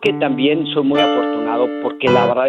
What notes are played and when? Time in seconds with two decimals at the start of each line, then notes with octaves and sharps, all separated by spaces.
0.04 D3
0.94 D4 A4 F5 F#7
2.06 G#1 B2 G3 B4 B5